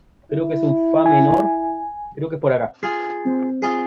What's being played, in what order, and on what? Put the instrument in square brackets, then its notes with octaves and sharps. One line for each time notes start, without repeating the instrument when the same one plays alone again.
[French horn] E4
[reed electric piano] G#5